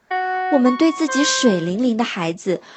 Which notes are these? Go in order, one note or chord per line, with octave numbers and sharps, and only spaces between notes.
F#4
C#6
C5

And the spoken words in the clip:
我们对自己水灵灵的孩子